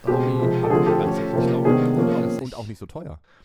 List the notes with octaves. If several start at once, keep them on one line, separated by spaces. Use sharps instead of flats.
B2 G#3 C4 G4
C3 F3 G#3
A4
D3 F3 A3 C4 G#4
G4 A4
F3 A3 C#4
C3 F3 A#3 C#4
C3 D#3 G#3 B3 D4 G#4
F3 A#3 C#4